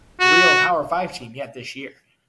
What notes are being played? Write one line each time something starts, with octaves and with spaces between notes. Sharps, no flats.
F#4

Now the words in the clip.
real Power Five team yet this year.